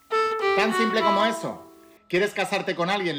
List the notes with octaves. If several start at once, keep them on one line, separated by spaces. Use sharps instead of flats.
A4
G4
F#4
E4